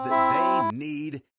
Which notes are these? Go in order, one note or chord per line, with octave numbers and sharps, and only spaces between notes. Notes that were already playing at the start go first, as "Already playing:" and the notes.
Already playing: C4
E4 E5